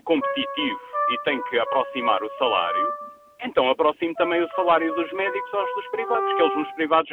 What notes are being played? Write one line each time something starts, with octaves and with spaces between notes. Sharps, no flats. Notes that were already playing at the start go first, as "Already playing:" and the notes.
C#5
B4
D5
B4
C#5
C#5
D5
E5
C#5
C#5
B4
B4
G4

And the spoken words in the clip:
competitivo e tem que aproximar o salário, então aproxime também o salário dos médicos aos dos privados, que eles nos privados